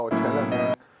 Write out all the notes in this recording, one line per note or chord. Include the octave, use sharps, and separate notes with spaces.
A2 F#3 A#3 C#4 E4 E5
D#5